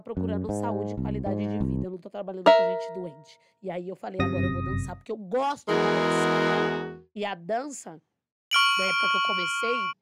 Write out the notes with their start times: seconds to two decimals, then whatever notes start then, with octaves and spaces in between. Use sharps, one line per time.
0.17 F#2
0.49 G#2
0.97 C2
1.26 G#2
1.61 C2
2.46 A#4 E5
4.19 G1 F#2 C3 D#6 A#6
5.69 E2 E3 G#3 F#4 G#4 A#4
8.51 C#6 F6 D7 F#7